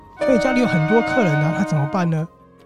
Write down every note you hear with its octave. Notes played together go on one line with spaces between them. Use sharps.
D#4 D5 F#5